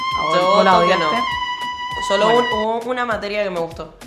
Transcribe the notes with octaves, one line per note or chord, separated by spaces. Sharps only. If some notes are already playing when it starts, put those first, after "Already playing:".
Already playing: C6
C#6
C6
B5
B5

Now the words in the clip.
A vos, Yo vos la odiaste. no. Solo un- hubo una materia que me gustó.